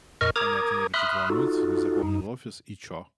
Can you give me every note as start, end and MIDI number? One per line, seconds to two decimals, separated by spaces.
0.21 0.30 41
0.21 0.30 46
0.21 0.30 70
0.21 0.30 75
0.21 0.30 85
0.21 0.30 89
0.36 0.87 70
0.36 0.87 82
0.36 0.87 86
0.36 0.87 87
0.36 0.87 92
0.94 1.29 76
0.94 1.29 83
0.94 1.29 84
0.94 1.29 87
0.94 1.29 89
0.94 1.29 90
1.30 2.02 63
1.30 2.02 65
1.30 2.02 66
1.30 2.02 69
2.03 2.20 42
2.03 2.20 63